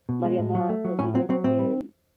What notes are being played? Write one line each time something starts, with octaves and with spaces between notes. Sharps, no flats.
B2
G#3
A2
F#3
A3
F#3
A2 C#4
F#3 C4
F#3 C4
A2 C4
G3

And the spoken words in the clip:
Mariana Rodríguez eh,